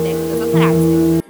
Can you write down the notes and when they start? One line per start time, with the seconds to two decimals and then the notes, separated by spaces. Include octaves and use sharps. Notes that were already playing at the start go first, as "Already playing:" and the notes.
Already playing: E2 A#3 G5
0.12 D4
0.33 A#3
0.53 E3
0.73 E2
0.93 D4